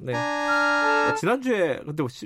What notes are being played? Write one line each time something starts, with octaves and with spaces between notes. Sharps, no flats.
D4 G#5 A#5
F6
A4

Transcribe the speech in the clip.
네. 어, 지난주에, 근데